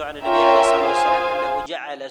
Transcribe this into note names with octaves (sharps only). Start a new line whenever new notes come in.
C#4 F4 A#4 E5 G5
F4 G#4 C5 F5 G#5